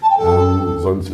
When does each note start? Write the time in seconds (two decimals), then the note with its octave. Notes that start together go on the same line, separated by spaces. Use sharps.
0.02 A5
0.10 G5
0.18 A4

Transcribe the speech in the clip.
ähm, sonst